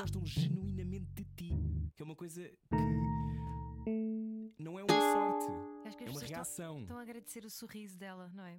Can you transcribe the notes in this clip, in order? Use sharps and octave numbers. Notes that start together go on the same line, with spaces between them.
G1
C#3 E3 F3
F#1
D#2 G#2 D3 D#3
C#2 A#2 D#3 A3 A#5
A3
D4 G#4 G#5 C#6